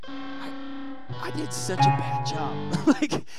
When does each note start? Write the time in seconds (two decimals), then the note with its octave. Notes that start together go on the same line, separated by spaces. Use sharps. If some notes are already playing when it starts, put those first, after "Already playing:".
0.04 C#4 C5
1.09 B2 B4
1.77 C#3 G#5
2.30 G2 D3 A4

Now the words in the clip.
I did such a bad job. like,